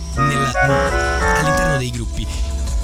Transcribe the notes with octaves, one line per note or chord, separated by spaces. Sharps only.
A#2 A#3 B3 A#4 D#6
C#5 D#5 F5 F#5
C#3 E3 F#3 A#3 C4 C#4
E2 A#2 F4 F#5 B5 E6
D3 F3 F#3 C4 C#4 A4
B3 D4 C#5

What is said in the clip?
nel, all'interno dei gruppi,